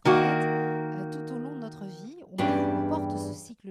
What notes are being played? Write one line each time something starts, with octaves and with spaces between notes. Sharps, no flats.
D#3 A#3 F#4
E2 G2 C#4 D4 G4